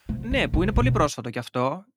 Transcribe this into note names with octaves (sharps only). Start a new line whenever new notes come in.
C3
D3
C3
B2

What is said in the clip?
Ναι, που είναι πολύ πρόσφατο κι αυτό.